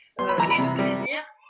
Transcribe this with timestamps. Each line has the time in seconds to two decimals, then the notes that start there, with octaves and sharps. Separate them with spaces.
0.19 B3 C6
0.29 B5
0.38 E3 A#5
0.50 B5
0.58 C3
0.79 G3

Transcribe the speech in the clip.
euh, et de plaisir